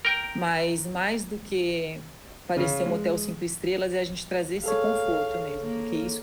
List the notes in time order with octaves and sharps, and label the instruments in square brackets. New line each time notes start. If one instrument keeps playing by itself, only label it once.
[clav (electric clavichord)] A#4 G5
[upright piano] C#3
G#3
[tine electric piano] G#4 A4 C#5 [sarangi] F5
[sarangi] A#3